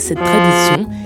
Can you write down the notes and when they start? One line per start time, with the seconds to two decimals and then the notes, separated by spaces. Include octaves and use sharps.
0.19 F3